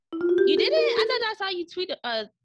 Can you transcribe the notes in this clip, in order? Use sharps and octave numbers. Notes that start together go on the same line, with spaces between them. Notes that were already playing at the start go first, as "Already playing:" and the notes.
E4
F4
F#4
G4
A4
A#4
A4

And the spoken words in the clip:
You did it? I thought I saw you tweet uh